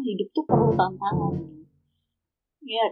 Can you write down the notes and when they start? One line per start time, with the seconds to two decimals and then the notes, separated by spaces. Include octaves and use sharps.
0.49 G1 F2 C#3 E3 A3
1.11 F#1 F2 D3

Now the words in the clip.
hidup tuh perlu tantangan. nih. Iya